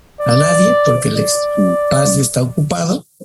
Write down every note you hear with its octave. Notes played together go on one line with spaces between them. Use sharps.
D5
D5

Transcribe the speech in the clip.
a nadie porque el espacio está ocupado